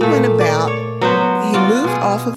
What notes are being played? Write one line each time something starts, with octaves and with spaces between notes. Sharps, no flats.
A#2 A3
D5
C#5
F#3 B3 B4 C5
F4 F#4 D5
B2 G#4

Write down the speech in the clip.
went about, he moved off of